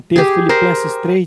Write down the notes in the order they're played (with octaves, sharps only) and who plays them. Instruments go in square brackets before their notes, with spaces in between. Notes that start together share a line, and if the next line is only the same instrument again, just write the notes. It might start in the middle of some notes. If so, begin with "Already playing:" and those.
[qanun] G4 G#4
[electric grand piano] A#4 A#6 [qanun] C5